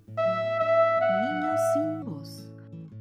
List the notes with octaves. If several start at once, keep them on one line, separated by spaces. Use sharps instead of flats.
E5
E5
F#5
E5